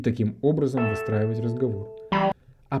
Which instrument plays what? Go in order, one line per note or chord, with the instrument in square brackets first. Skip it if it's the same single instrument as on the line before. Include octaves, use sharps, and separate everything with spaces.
[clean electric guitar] A4 E5
[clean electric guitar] E3 A#5 B5 [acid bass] G3